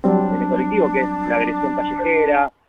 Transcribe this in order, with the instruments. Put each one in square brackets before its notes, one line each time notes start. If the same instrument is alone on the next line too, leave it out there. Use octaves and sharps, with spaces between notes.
[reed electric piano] F#3 G3 C4 [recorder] D4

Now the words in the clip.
en el colectivo, que es la agresión callejera,